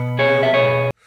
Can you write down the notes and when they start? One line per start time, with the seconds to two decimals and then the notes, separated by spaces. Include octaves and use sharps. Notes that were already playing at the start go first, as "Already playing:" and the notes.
Already playing: B2 B3
0.19 G#4 C#5
0.43 E5
0.53 B2 B3 G#4 C#5